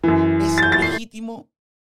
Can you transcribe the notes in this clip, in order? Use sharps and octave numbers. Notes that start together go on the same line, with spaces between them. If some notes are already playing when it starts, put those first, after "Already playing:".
F#2 E3
A6
G6
A6
C7